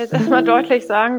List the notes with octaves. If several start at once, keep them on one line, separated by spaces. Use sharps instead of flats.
D#3
A3
E4